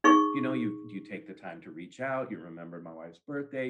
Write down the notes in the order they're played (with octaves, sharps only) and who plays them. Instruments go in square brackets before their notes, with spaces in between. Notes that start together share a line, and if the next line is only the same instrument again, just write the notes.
[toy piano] D#4 G#4 C#6